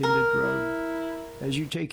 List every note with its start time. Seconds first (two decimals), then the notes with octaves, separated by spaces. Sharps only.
0.03 A#4
0.41 E4